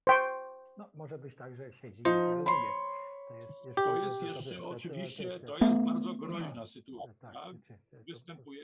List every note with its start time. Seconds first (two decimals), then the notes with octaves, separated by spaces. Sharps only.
0.07 C5 G5 C#6
2.05 F3 D#4 C5
2.46 C#5 B5 C6
3.77 G4
5.61 A3 B3